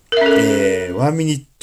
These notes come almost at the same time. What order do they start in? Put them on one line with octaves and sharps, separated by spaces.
A#4 E5 C#4 A4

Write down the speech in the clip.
えー、One Minute